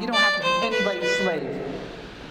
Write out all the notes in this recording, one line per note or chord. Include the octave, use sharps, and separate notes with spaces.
D5
C5
B4
B4